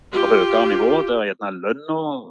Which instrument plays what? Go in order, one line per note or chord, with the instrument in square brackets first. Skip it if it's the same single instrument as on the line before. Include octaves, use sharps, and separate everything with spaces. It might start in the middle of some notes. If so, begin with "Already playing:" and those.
[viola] F4 G4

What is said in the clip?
på høyere nivå, der gjerne lønna